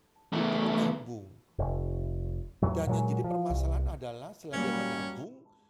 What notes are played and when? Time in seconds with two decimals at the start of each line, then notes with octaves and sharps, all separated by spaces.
0.33 E2 A3
1.59 F1
2.62 E2 A2 F#3
2.87 A#2 F#3 G#3
3.24 F3
3.50 C2
4.53 F#3 G3 A#3 C#4